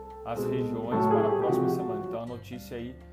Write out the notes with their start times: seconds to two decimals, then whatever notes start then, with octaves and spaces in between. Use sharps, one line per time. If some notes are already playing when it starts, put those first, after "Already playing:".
Already playing: A4
0.37 B2 G#3
0.91 A2 F#3 A4
1.11 G#4
1.29 G4
1.42 G4
1.47 C3 F3 G#3 F#4
2.02 F#3